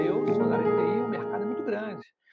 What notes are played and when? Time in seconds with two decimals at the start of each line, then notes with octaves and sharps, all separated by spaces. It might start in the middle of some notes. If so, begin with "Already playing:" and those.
Already playing: D#3 D#4 G4 G#4
0.27 A#2 F3 G#3 G#4
0.40 A#4
0.53 A#4
0.65 G#4
0.78 A#4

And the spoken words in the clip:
eu sou da área de TI, o mercado é muito grande.